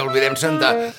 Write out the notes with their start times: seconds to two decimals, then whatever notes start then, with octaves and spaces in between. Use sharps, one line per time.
0.07 E5
0.44 D#4
0.67 A#3